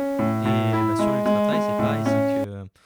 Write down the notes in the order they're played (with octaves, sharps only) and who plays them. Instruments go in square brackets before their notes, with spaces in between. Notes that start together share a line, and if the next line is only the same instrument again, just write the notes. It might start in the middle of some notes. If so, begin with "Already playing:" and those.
Already playing: [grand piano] C#4
A2
A2
E4
G#3
G#3
G#3
A2
C#4